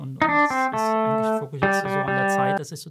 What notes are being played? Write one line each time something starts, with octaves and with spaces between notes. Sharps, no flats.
D#4
D4
C4
A3
G3
G3
G3